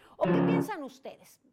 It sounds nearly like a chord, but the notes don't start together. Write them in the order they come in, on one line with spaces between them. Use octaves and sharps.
F#3 F3 F2 C#3